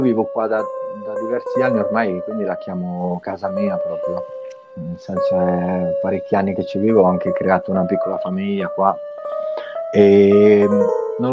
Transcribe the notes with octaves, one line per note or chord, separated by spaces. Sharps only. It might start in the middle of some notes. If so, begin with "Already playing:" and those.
C#5
C5
C5
B4
C5
C#5
D5
D#5
D5
C#5
D5
C5
C#5
C#5
D5
C#5
C#5
E5
E5
D#5
D5
D#5
D5
D#5
E5
D#5
C5
B4
A#4
A4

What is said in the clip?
vivo qua da, da, diversi anni ormai, quindi la chiamo casa mia proprio, nel senso è parecchi anni che ci vivo, ho anche creato una piccola famiglia qua e non